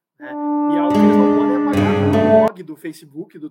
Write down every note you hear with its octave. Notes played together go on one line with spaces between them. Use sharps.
D4
C#3 G#3
G2 C#3
A3